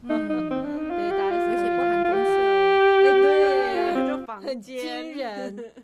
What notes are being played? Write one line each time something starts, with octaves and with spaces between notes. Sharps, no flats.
D#4
D#4
C4
D4
D#4
F4
G4
F4
F4
G4
F4
C4